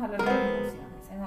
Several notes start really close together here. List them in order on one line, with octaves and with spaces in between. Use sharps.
A#4 G#3 B3 C4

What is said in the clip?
a hablar de las emociones, ¿eh?